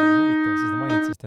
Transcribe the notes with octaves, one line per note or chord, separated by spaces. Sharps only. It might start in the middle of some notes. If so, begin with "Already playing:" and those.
Already playing: D#4
D#4